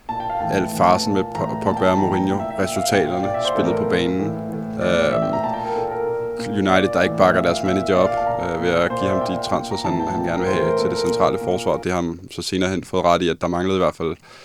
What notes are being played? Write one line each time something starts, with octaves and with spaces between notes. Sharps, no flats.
A#2 A5
G5
F5
A2 E3 A5
A2 E3
A5
A#2
A2 E3 A#5
A#2 A5
G5
A5
A2 E3 A#5
G5
A#2 G5
E5
E5
A#2 E5
F5
A#2 G5
F5
A#2 D5
E5
C5
A2 E3 A4
A#4
A#4
A#2
A2 E3
A2 E3
A2 E3 D5
A2 E3 E5
G5
A#5
A#2 A5
G5
A#4
A#2 A4
A#4
A#2
A#2
A#2 D5
A2 E3
A#2 E5
F5
A#2 E5
A#2 D5
F5
A5
A#2 A#5
A#2
A#2 C5
D5
E5
A#2 G5
A#2
A#5
A2 E3 A5
G5
A#2
A#4
A2 E3 C5
A#4
A#2 A4
A#4
A#2
A#2